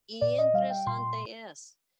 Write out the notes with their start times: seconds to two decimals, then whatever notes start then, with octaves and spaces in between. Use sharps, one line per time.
0.21 A#2 D5
0.38 D#5
0.54 G3 F5
0.70 G5
0.87 A#2 C6